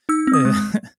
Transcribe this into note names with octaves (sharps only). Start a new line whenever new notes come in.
D#4 E6
C4
D#6
G#3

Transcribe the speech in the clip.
Eee,